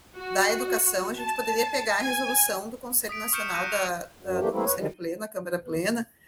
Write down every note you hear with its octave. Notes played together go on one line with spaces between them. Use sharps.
F#4
A5
G#5
D#6 B6 D7
C#6 F6 G6 C#7 D7 E7
F#6 G6 A#6 C#7 D#7 E7
F7
F#2 F#3
E3 A3 A#3 D4 G4
E3 G3 A3 A#3 C4 E4
F2 B4 C#5
D3 D#3 F3 G3 G#3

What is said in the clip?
da educação, a gente poderia pegar a resolução do Conselho Nacional da, da do Conselho Pleno, a Câmara Plena,